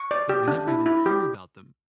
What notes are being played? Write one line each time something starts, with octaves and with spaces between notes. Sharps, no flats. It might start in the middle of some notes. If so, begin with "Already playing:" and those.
Already playing: C#6
D5
G4
D4
E4
E4
G4